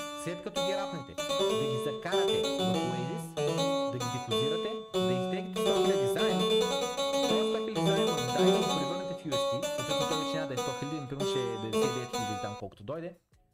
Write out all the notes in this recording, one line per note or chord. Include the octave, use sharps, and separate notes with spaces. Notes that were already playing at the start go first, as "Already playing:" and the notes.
Already playing: D4
C#4
D4
C#4
G3
A3
G3
A3
C#4
F#3
E3
D3
E3
C#4
B3
A3
F#3
A3
G3
F#3
G3
A3
F#3
A3
A3
B3
C#4
B3
C#4
C#4
B3
A3
E3
G3
A3
B3
B3
B3
F#3
G3
A3
B3
C#4
C#4
D4
D4
C#4
B3
C#4
B3
G3
A3
B3
B3